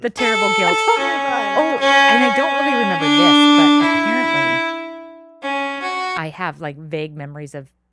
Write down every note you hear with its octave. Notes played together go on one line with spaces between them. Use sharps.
A4
C#4
C#4
C#4
D4
E4
C#4
F#4